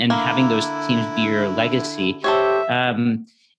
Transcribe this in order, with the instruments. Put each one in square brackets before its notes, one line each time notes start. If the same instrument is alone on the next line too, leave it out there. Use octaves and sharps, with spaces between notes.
[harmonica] D3 E4 [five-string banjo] A#3
[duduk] G4 [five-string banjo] A4 C5 C#5 [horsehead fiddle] E5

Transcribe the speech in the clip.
and having those teams be your legacy. Um,